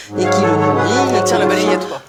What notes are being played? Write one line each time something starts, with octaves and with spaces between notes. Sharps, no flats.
G#2 F#3
C#5 F5
A4 C#5
A4 C#5
G#4 B4
B4
F#4 A4
F#4
F4
F4
F#4
F4 G#4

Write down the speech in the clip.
et qui le nourrit. Elle tient la balayette, quoi.